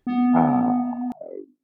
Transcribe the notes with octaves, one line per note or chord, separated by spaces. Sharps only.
B3